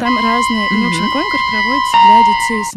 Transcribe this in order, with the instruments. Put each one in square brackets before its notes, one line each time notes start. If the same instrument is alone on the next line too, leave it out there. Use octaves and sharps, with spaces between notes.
[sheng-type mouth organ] B5 C6
[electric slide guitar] A#5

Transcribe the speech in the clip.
там разные... Угу. Ну, в общем, конкурс проводится для детей с